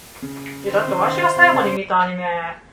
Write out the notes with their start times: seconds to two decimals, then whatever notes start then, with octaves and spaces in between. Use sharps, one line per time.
0.22 C#3
0.71 D#3 C5
0.88 C#3
1.04 D#3
1.36 C3
1.53 C#3